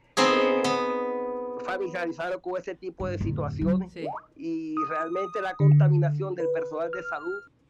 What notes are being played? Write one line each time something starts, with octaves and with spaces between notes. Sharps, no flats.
B3 C4 D#4 G#4
B3
G2
D1 F2
F#3
D#6
D3
B4
F6